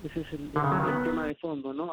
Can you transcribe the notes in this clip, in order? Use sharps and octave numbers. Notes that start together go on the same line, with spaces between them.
D3
C#3
F#3
D#3
B3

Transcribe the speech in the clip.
Ese es el, el, el tema de fondo, ¿no?